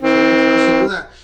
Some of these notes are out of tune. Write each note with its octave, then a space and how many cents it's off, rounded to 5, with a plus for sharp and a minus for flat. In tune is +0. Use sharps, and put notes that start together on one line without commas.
E3 -45 C4 +10